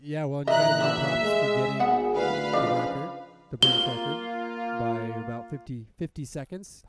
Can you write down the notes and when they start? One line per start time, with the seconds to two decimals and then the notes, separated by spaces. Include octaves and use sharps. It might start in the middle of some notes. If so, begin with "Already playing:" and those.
0.47 A#2 E3 D#5 E5 A#5 F#6
0.81 D3 F3 G3 E5
1.23 G#3
1.79 G#1 B3 G#4 F#5
2.16 G#1 A2 D3 B4 F5
2.53 C#3 F3 D4 D#4
3.62 A#3 F4 G7